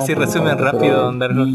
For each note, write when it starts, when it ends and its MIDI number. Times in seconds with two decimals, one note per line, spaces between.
0.10 0.60 53
0.10 0.60 56
0.75 1.05 55
0.75 1.05 63
0.75 1.05 66
0.75 1.05 69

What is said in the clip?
Así resumen rápido, pero Don Dark Horse.